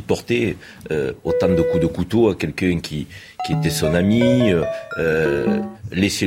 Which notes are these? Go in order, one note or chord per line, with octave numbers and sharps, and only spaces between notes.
B4
F#5
D#3
D#5
C#5
D#5
E5
F6
F#6
F4
G#3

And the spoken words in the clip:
porter euh, autant de coups de couteau à quelqu'un qui, était son ami euh, euh, laisser